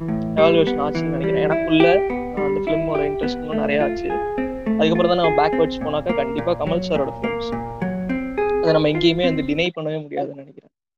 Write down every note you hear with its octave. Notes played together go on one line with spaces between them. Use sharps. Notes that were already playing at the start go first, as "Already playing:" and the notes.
Already playing: E3
A2
G3
B3
E3
G3
E4
G4
B3
G3
E4
G4
B3
A3
F4
G#4
C4
A3
F4
G#4
C4
A#2
A#3
A#2
F#3
A#2
A#3
A#2
F#3
C4
G#4
B4
F4
C4